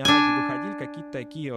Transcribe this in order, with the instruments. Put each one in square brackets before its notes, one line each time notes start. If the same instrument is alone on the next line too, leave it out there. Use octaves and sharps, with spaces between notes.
[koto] D4 G#5